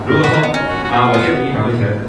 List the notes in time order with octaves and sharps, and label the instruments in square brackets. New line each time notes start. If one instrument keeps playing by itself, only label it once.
[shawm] A#4
[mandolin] F#4 [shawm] B4
[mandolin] A#3
B3
[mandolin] C#4 [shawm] A#4
[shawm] F#4
F#4
D#4
F4
[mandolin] B3